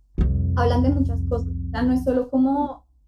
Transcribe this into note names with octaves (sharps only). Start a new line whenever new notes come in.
C2 F2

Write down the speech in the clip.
hablan de muchas cosas. O sea, no es solo como